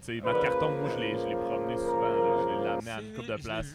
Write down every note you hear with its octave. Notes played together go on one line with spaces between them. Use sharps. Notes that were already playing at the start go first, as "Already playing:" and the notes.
C#3 F3 A#3 B4
A#4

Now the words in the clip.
tu sais. Matt Ouais. Carton, moi, je l'ai, je l'ai promené souvent. Là. Je l'ai amené à une couple de je places.